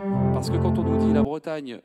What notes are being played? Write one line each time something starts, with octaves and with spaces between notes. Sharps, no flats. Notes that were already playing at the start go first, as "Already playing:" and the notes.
Already playing: G3
F2 C3
F2 C3 A3
F2 C3 A3